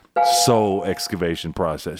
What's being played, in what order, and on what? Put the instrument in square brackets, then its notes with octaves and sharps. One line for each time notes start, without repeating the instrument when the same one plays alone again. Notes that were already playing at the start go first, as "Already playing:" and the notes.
[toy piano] B4 F5 G#5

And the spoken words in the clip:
soul excavation process.